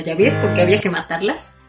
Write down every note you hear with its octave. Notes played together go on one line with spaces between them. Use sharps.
G#2 D#3